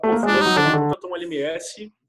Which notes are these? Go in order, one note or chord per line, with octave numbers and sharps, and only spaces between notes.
A3
A#3
G#3
D4
G3
F#3 D#4
D3 D4
D#3
D3